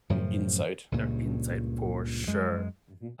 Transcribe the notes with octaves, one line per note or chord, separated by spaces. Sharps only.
F#2 A2 C#3 F3
C#2 G2 A#2 C#3
F#2 G#3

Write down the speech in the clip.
Your insight. Their insight for sure. Mhm.